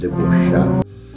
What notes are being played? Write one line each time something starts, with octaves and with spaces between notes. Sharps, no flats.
D2 C3 F3
F#3